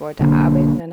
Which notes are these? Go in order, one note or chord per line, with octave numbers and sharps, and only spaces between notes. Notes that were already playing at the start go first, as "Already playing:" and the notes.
B1 D3 A#3